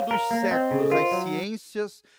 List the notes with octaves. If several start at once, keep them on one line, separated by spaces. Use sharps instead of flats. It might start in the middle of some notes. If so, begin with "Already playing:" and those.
Already playing: C#5 F5
A#4
A#3
C#5
C4 C5 D#5
C#3
A4
F4 A#4
C5
F#3 C#5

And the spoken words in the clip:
dos séculos, as ciências,